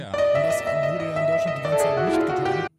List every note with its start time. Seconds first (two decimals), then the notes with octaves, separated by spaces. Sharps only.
0.14 D5
0.18 D#5
0.35 E5
0.50 D#5
0.67 E5
0.83 D#5
1.00 D#5
1.16 E5
1.32 E5
1.47 D#5
1.65 D5
1.72 A4
1.80 G#4
1.97 F#4
2.07 E4
2.13 F4
2.29 F#4
2.45 G4